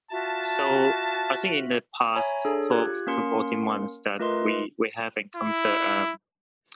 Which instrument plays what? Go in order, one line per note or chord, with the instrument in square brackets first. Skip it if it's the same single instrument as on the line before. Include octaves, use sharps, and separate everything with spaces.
[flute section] F4 F#4 E5 [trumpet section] A5
[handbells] C#5 E5 G#5 A#5 B5
D4 G#4 A4 C#5
F4 G4 F#6 G#6
A#3 C#4 A#4 C6 C#7
A3 F4 A#4 B4 D#5 C6
[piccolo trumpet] E4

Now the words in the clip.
So, I think in the past 12 to 14 months that we, we have encountered um,